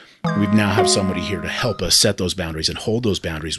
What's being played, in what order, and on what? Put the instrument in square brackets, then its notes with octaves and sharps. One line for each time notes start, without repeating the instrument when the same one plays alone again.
[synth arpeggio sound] E3 D6 G6 [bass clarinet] G#3
[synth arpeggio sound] F#4 F5
D#6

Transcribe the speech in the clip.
we now have somebody here to help us set those boundaries and hold those boundaries